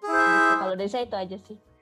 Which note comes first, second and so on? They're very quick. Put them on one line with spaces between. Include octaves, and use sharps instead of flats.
G#4 E4 C5 E5